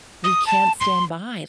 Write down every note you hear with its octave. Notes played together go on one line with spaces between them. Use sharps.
D#6
A5
C6